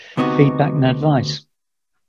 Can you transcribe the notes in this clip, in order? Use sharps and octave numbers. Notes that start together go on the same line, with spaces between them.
D2 C3 B3 D#4 F#4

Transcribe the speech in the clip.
feedback and advice.